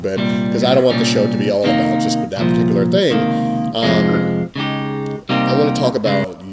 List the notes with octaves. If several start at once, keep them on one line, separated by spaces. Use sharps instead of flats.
C2 A#2 G3
C2 A#2 G3 C#4
C3 D#3 A#3 D#4
C2 A#2 F3
C#2 C3 D#3 A#3
F2 C3 F3 G#3
C#3 G#3 D#4 G4
C3 G3 A#3 D#4 G4
C#3 G#3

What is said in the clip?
bit because I don't want the show to be all about just that particular thing. Um, I want to talk about